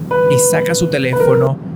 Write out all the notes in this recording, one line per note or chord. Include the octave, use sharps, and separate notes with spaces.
B4
B4
A#4